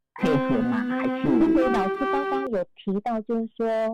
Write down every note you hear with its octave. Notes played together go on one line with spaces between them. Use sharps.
C4
B3
C4
E4
G4
G4